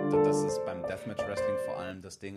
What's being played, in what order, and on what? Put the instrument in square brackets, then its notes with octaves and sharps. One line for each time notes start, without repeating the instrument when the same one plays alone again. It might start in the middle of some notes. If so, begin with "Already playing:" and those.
Already playing: [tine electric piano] D3 G3 F4 [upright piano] D5
[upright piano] A4
A4
C5
D5
D5
C5